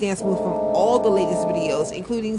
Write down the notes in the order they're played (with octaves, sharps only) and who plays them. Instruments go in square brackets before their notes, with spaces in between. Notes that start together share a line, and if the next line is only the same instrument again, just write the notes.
[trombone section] G#3 A3 C4 D4 D#4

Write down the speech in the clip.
dance moves from all the latest videos, including